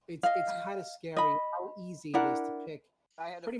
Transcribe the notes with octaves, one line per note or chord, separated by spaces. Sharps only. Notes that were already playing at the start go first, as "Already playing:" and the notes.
D#5 F5
D#5 B5
D4 E4 A#4 F#5